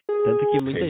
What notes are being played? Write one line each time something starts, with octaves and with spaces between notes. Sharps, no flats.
G#4